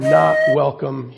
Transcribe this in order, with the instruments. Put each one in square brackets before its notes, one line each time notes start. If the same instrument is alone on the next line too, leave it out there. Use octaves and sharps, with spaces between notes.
[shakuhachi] D#5